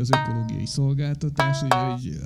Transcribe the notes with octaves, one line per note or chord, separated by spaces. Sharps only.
D#4
E4
F#3